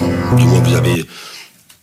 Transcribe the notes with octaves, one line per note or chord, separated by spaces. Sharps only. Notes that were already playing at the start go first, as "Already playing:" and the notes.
Already playing: G1 F2 C3
B2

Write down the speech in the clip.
du moins vous avez